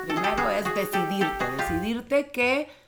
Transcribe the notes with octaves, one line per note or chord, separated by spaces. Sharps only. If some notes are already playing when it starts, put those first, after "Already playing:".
Already playing: F#4
A4
G#4
G4 A4
F#4 G#4
F#4 G#4
G4 A4
G4 A4
F#4 G#4
F4 G4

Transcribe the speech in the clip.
Primero es decidirte, decidirte que,